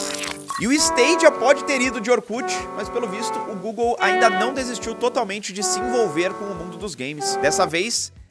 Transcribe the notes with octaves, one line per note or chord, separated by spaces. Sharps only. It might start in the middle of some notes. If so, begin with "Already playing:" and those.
Already playing: G2 D3 G3
F#2 F#3 A3 E4
C3 F#3 A3 F#4
A4
G2 F#3 A3 F#4
A2 F#3 A3 F#4
C3 F#3 A3 G4